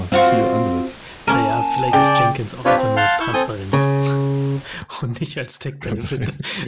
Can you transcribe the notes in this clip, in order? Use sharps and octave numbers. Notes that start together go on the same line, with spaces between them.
C4 F4 F#4
A#3 C#4 A#4 G#5 A5
C#3 D5 G5
C4 D4 F4 G4 B4 C#5
C4
F5 F#5 A5 C6 F6 G6
E4 C#6 E6 G6
C4 A4 G#5 D#6 G6
C#3